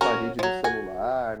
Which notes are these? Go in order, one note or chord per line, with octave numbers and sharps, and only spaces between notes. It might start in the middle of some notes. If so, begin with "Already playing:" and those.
C#4 F#4 A#4
F3 F#3
F#4 G#5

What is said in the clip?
parede do celular,